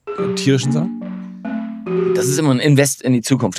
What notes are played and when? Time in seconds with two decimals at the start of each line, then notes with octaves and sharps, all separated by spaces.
0.07 G#4
0.18 F#3 G4
0.61 A#3 D4
1.02 F#3
1.45 A3 C4
1.86 F3 F#4
1.97 G4
2.06 F#4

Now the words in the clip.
tierischen Sachen? Das ist immer ein Invest in die Zukunft.